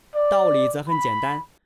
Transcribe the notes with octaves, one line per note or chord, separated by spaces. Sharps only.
D5
B5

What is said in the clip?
道理则很简单：